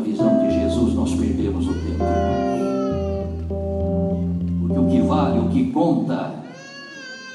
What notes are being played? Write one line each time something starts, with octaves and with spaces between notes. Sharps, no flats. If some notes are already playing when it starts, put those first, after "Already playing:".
C3 E4
E2
C3
E2
E2
E2
G3 F4
C3
G3
E2
E2
G3
F2
F2
F2
G3
F2
F2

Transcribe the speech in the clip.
visão de Jesus, nós perdemos o tempo, irmãos. Porque o que vale, o que conta,